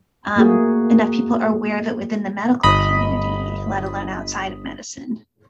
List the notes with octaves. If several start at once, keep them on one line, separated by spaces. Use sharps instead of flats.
A3 A#3 F#4 G#4
G1 D#5 B5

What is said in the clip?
um, enough people are aware of it within the medical community, let alone outside of medicine.